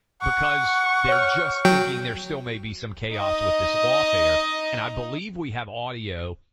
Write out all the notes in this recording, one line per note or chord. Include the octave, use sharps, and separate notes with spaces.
F#5 C#6
C#5 F6
F#3 G5
D#4 D#5